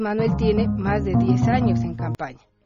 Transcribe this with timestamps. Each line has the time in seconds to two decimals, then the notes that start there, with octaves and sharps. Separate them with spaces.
0.19 D#3
0.28 C#3 F3
0.31 C#2
0.42 F3
0.57 G#2 G#3
0.86 F1 D#2 C#3
1.14 A#2 A#3
1.28 B2 B3
1.42 F#1 F2 A#2 C#3 A#3
1.51 G#2 G#3
1.62 A#2 A#3
1.99 A#2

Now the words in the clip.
Manuel tiene más de 10 años en campaña